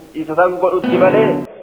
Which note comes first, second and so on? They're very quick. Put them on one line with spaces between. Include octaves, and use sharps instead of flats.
B3 A#2 F#3 E3 D3